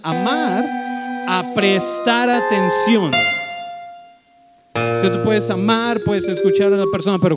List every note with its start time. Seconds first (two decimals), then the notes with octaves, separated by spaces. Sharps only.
0.12 B3 G5
1.59 F4 D#5
2.33 G#4 C5 A5
3.13 F5
4.75 A#2
5.85 G#4
6.02 F4
6.24 D5
6.37 G4
6.81 C#6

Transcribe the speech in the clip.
Amar a prestar atención. O sea, tú puedes amar, puedes escuchar a la persona, pero